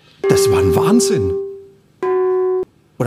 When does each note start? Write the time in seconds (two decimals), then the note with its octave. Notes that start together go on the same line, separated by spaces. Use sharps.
0.24 G4
2.03 F#4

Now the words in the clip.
das war ein Wahnsinn. Und